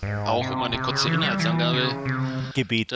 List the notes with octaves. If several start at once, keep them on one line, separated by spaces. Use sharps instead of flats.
G2
G#2
C3
C3
C#3
E3
G3
E3
C#3
C3